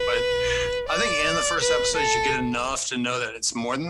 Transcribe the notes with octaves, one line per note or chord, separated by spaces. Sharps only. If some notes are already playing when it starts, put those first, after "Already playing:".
Already playing: B4
D5
B4
A4